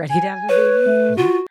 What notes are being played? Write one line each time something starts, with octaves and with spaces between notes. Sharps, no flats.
G#5
B4 C#5
A3
F4 F#4